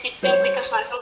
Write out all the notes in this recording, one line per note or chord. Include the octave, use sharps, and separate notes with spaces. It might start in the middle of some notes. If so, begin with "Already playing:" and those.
C5 C#5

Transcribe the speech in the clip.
tipo de implicações no